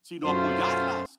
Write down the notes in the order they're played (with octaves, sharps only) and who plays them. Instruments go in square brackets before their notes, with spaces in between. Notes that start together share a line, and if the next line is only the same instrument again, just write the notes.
[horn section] F#2 [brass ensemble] B2 C#4 F4 [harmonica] A3 C5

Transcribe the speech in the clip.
sino apoyarlas.